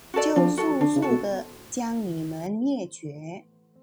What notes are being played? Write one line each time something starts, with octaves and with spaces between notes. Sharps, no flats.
F#4 A4 D5
F3 D4
F#4 A4
D3 D4
C#3
F#4 A4
B2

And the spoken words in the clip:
就速速的将你们灭绝。